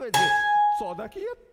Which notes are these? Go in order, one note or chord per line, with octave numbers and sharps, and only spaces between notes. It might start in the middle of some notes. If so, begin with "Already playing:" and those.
G#5